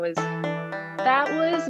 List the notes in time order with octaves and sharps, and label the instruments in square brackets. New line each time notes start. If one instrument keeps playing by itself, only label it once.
[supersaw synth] E3 [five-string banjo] A4
[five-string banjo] D4
G3
G3
G4
E4